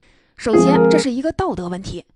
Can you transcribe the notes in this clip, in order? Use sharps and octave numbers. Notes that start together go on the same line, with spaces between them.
F3 G#3 C4 G#4
A#4